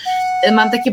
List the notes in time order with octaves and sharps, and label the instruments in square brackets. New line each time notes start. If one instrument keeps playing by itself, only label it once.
[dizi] F#5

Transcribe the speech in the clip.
mam takie